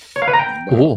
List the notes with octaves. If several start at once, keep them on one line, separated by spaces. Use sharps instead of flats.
C#5
F5
B4
A#5
G5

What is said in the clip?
bueno, Uh.